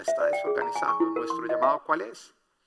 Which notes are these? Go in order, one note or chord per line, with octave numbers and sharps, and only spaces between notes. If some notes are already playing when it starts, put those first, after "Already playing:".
E5
D5
G5
G#4
A#5
G#5
C#6
E4
A#4
C6
D#5
E5